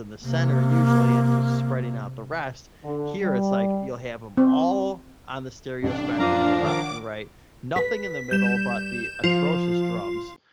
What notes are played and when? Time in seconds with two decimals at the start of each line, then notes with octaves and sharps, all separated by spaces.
0.25 C3 A#3
2.83 D3
3.20 G3
4.37 C4
5.82 A1 G2 C3 D4
6.19 F#2 F3 F5 A#5 D6 D#7
6.63 D#3 C#5 F#5 D6
7.76 B4 B6
8.31 G3 G6 E7
9.24 F3 F4